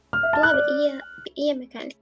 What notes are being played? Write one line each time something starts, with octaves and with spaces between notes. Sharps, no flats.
F6
E5
A5
F#6
D5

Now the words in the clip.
حطوها بأي بأي مكان.